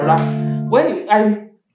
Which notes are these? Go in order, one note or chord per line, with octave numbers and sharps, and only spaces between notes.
D3 A3 F4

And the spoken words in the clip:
bla, güey, hay,